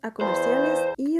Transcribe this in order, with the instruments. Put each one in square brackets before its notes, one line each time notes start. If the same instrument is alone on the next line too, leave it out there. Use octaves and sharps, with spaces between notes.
[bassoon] E2 [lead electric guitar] C5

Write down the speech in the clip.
a comerciales y